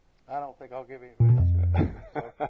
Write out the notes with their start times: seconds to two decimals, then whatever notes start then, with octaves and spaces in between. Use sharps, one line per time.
1.20 A#2
1.30 B2
1.39 F2